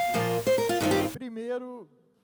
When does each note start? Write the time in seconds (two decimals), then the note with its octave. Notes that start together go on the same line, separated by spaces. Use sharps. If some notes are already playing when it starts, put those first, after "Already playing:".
Already playing: F5
0.14 A#2 F3 A#3 F4
0.47 C5
0.58 A#4
0.69 F4
0.81 G2 D#3 C4 F4
0.91 G4